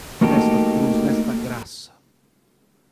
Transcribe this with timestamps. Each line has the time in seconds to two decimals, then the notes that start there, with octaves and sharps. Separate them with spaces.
0.21 A3 A#3 D#4 F#4 G4 A4